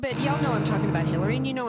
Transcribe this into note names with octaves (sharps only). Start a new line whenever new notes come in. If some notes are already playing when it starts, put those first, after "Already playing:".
C#2 D#3